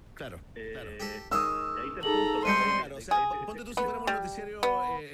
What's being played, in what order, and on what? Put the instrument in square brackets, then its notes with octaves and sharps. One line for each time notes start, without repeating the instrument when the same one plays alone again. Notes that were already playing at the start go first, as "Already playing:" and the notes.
[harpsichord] G4 A4
[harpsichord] D#3 G#3 C#5 [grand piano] D#6 E6
[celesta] D#4 G#4 F#7 [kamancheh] A4 A#5
[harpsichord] G3 G#3 C4 [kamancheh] C6 [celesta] G6 C#7 D#7
[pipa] G#4
B3
G3
B3